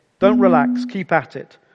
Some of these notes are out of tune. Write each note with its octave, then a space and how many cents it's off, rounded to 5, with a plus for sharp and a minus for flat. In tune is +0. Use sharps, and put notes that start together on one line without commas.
B3 +0